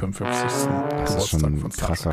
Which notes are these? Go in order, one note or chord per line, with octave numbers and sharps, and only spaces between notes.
B2
C#3
D3